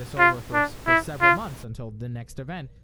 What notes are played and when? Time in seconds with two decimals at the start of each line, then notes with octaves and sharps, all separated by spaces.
0.19 F4
0.54 D4
0.87 E4
1.22 F4